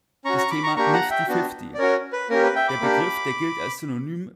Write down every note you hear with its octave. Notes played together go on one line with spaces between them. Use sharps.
C#4 F#4 A#5 C#6
A#5 C#6
B5 D6
A#5 C#6
A#3 D4 G4 A#5 C#6
F#5 A#5
E5 G5
B3 D4 F#4
D5
C#4 F#4 A#4 C#5
B4
A#3 C#4 G4 A#4
B4
E5 G5
B5 D6
A#3 D4 G4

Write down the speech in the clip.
das Thema Nifty 50. Der Begriff, der gilt als Synonym